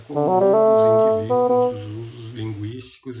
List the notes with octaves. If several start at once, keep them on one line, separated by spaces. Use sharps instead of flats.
D3
F#3
G3
A3
B3
B3